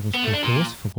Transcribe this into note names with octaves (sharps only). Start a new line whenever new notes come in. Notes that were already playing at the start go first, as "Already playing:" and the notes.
B3
A3
D4
A#2